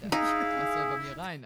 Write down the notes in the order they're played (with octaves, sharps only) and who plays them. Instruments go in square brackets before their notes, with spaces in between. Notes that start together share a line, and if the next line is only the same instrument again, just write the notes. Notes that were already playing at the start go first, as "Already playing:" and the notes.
[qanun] D#4 [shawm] E4 [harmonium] G#4 [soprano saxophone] F5